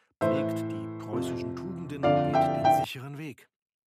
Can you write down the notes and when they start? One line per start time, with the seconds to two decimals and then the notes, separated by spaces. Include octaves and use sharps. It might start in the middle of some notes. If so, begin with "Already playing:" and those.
0.21 A2 E3 C5 E5
1.13 F2 C3 F3
2.03 F2 D3 F3 D5 F5
2.34 E5 G5
2.64 E5 G5